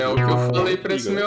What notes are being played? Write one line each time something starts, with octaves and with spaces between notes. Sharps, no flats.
B2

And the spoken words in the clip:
é o que eu falei pra esse liga, né?